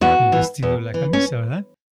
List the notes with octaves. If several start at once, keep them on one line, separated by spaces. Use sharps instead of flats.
E2 F#4
E3
E2
E3
C#4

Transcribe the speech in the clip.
el vestido, la camisa, ¿verdad?